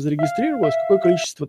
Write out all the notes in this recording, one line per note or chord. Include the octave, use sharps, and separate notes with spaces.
E5
F5
E5
E5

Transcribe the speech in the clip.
зарегистрировалось, какое количество